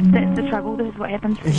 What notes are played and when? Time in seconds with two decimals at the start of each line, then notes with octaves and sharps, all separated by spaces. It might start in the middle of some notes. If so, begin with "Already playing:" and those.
Already playing: F#3
0.13 C#4
0.37 C#4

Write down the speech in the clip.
That's the trouble. This is what happens.